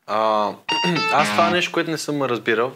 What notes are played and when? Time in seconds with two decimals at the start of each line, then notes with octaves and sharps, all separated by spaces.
0.69 A#5
0.96 A4
1.19 G#2